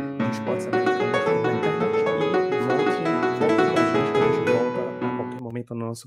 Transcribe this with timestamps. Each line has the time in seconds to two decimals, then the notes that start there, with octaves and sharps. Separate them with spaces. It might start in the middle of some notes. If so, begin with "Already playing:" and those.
Already playing: C#3
0.20 A2
0.46 F#3
0.73 F#3 F#4
0.86 F#4
0.99 F#3 G#4
1.14 C#5
1.26 E3 A4
1.44 F#4
1.53 A2
1.63 G#4
1.80 A2 A4
1.93 A4
2.06 E3 C#5
2.21 G#4
2.34 F#3 F#4
2.52 G#4
2.60 B2
2.70 F#4
2.79 G#4
2.86 F#3 F#4
3.05 E4
3.13 B2
3.23 F#4
3.41 A2 A4
3.49 E4
3.58 F#4
3.67 E3
3.76 E4
3.94 A2 G#4
4.15 G#4
4.20 E3 A4
4.47 B2 B4
4.74 F#3
5.01 B2